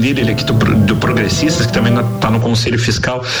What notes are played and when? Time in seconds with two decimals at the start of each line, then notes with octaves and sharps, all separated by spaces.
0.14 G#1 D2 C3 A3
0.47 G#1 D2 C#3
0.99 D#3 E3
1.35 B2 E3 F3
1.72 G3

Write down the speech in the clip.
dele, ele aqui do, do Progressistas, que também está no Conselho Fiscal,